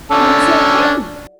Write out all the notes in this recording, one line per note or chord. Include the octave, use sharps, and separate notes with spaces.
C#4 D4 A4